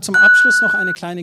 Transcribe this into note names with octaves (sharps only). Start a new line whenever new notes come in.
F#6